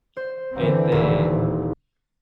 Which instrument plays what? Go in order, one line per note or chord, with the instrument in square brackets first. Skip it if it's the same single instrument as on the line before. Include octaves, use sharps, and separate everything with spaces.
[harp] C5
[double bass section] D3 E3 C4
[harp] D#1 E4
[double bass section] A#2